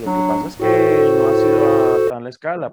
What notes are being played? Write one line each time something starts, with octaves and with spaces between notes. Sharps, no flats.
F#3 D4
A2 F#4 A4 C5